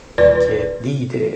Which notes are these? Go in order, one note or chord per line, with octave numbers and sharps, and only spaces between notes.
D#1 F4 B4 D5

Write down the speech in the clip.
که دید